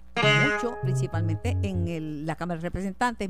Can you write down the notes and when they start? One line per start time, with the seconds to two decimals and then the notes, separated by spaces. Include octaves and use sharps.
0.16 A#3
0.22 C#3 G#3
0.83 C3
1.14 G#2
1.44 F#2
1.74 F#2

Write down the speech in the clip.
mucho, principalmente en la Cámara de Representantes.